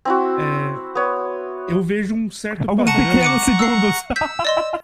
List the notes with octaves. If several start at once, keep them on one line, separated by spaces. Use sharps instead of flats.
C4 E4 F#4
B3 C#5
F#5 A5 A#5 C#6 C#7 D#7
D6 C#7 D7
E6 C7
E6 G6 B6
D5 D#5 C6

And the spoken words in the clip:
é, eu vejo um certo Alguns padrão. pequenos segundos.